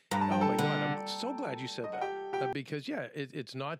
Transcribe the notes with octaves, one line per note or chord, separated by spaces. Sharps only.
G2 A#5
A5
G5
A4 A5
D3
D#5
F#5
G4 G5
G4 G5